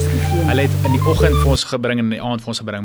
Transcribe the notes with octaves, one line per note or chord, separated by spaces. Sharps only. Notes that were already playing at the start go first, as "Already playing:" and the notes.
Already playing: F2 D3
G5
G2 D3
A#5
C6
D2 D3
D6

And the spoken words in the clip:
gegee. Hulle het in die oggend vir ons gebring en in die aand vir ons gebring,